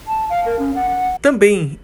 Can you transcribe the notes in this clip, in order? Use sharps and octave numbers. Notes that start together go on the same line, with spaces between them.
A5
F5
A#4
C#4
F#5
F#5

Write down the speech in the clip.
Também